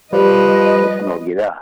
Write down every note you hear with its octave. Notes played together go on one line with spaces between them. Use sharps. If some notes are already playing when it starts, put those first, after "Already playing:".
F3 G3 B4 D#5